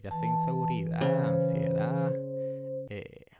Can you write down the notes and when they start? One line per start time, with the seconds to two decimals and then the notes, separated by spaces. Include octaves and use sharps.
0.11 E3 A5
1.01 C#3 C5